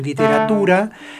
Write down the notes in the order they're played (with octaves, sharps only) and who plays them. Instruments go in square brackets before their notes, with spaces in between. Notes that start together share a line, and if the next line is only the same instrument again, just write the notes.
[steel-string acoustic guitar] D3 [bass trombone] A3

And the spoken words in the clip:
literatura,